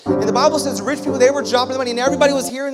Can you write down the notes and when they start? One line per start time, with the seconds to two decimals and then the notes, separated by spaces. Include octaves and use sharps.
0.06 A1 G2 D3 G3 C4
1.06 G2 G3 C4 A4
2.06 F2 F3 C4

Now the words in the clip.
And the Bible says rich people, they were dropping the money, and everybody was hearing